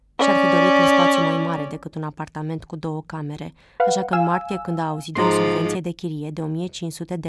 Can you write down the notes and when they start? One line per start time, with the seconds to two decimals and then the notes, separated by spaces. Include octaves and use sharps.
0.18 C#4 D5
3.80 B4 F5 F#5
4.13 F5 G#5 E6
5.15 G#2 F3 A#5 C6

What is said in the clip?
și-ar fi dorit un spațiu mai mare decât un apartament cu două camere, așa că în martie, când a auzit de o subvenție de chirie de 1500 de